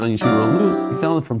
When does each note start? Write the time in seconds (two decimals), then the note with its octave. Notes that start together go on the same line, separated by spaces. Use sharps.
0.21 F#3 C4 D4 E4 D5 F5
0.64 G4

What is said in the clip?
on Yeshiva World News. You found it from